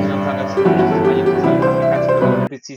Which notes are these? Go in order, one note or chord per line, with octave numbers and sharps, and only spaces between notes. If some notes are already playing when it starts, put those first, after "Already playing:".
Already playing: A1 G2 D3 G3
G4
G1 F#2 E3 F#4
F#4
A4
G4
G4
F#4
D2 C3 E3 G3 E4
C5
E5
D5
C5
C2 B2 G3 B4